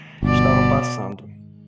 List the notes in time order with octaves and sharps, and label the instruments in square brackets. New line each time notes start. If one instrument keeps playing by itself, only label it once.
[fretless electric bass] G1 [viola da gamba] B2 D5